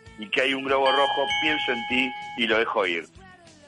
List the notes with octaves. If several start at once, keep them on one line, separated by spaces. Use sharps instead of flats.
G#5 G#6 F#7 G7
C#7 F#7 G7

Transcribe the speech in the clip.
y que hay un globo rojo, pienso en ti y lo dejo ir.